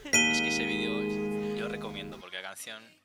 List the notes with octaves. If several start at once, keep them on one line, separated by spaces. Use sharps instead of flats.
D#2 G#3 B6 D#7 G7